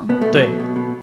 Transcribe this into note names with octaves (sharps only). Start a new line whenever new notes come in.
B2 B3
A3
B2
F#3
B2
B2
B2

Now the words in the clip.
对，